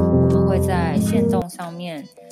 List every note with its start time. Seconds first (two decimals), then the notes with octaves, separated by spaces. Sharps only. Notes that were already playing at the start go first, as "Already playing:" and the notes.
Already playing: F2 G3
0.13 C3
0.32 G3
0.53 F2
0.74 F2
0.95 G#2
1.14 A#3